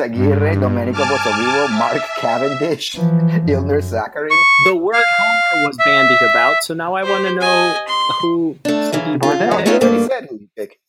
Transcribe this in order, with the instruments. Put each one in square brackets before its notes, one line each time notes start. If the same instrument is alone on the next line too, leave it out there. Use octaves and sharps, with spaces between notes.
[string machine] G2
G#5 A5 D6 F6
E5
[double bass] E3 F3
F#2
[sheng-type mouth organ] C#6
F5
E5
[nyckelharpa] G4 C5
D#5 G#5
C6
[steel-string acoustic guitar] A3 D4
F#2 C#3 E3
F4
F#3
A3 B3 C#4 D#4 F4 E5
G2 A3 A#3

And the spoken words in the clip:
Aguirre, Domenico Pozzovivo, Mark Cavendish, Ilnur Zakarin. The word Homer was bandied about, so now I want to know who CD would Bardet. No, he already said who he picked.